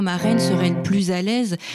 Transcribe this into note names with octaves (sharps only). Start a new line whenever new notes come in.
C3 F3